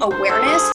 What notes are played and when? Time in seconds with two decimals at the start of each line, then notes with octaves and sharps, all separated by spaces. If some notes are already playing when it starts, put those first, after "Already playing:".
0.11 C5
0.29 A4
0.46 G#4